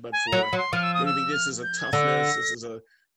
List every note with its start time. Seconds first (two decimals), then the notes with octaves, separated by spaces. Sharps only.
0.12 G#5
0.27 A#5
0.32 F#3
0.43 B5
0.53 F#3
0.58 C6
0.73 F3 F6
0.83 E6
0.94 D#6
1.06 E6
1.33 F6
1.63 G6
1.78 G#6
1.93 D3 A#6